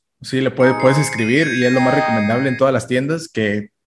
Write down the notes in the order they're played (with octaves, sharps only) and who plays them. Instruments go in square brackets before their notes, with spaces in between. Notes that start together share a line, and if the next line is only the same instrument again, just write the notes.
[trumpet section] C4 D#4 G#4 C5 [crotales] C#7
[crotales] C7
C#7
D#7
C#7
G#6
G6
A#6
[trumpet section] D#4 A#4 D#5 G5 [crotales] C7